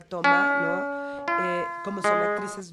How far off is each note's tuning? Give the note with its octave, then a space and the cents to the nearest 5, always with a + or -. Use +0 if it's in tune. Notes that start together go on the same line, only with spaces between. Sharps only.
C#4 +35
F4 -35
G#3 -10